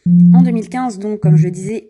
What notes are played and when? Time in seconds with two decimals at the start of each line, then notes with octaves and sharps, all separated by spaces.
0.06 F3
1.24 D#3